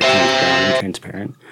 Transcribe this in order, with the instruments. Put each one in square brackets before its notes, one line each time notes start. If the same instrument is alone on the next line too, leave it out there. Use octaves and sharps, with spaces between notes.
[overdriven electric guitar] C5 E5